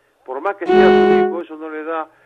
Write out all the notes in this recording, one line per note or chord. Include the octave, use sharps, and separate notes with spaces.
G#3 F#4